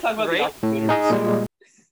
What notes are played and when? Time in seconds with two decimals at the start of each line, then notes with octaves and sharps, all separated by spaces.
0.63 A2
0.89 D#4 G#4 D#5
1.10 A#2 G3 G#3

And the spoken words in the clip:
to talk about Right? the opportunity suit.